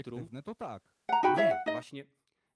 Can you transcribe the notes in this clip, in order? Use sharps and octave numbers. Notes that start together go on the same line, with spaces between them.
F#5 A#5
D#4 F#4 G5 B5
E4 C#5 E5 F5
F#5
D#4 D#5